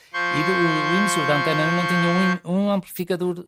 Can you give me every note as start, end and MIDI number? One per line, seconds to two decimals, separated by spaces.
0.13 2.33 53
0.13 2.33 84
0.13 2.33 85
0.13 2.33 91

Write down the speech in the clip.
E o, o emissor da antena 1 não tinha um, um amplificador